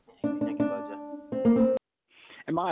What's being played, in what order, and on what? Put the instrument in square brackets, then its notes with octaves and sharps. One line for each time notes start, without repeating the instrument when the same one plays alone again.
[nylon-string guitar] D4
D4
D4
C4
A#3
C4